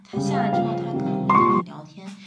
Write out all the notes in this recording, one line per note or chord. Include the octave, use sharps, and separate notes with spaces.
C#3 G3
F5
C#3 F3 F5
C3 D#3 G3
C6
A#2 G3 C#6